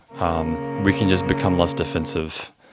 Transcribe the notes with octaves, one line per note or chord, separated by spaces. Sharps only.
C#3 A#3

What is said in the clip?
Um, we can just become less defensive